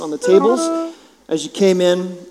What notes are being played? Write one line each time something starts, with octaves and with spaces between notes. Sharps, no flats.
B4
E4
C#4
F4
E4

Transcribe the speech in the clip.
on the tables as you came in.